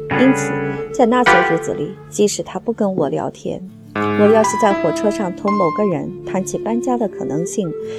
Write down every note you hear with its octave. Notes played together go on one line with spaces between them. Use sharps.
C#3 G3 B3 C#4 D4
F4 G4 B4 F#5
G#2
G4
B5
E4
C6